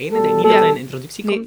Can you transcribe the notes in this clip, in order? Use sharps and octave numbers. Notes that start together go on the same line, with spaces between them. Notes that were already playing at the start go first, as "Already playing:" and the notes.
B2 G3 A4
A4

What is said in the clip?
einde. Ik denk niet Ja. dat hij in de introductie Nee, komt.